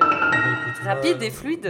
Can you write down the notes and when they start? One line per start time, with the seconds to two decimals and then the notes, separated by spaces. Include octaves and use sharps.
0.01 E6
0.12 E7
0.22 F6
0.32 A#6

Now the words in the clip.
euh, Ah bah écoute. Rapide moi, et fluide.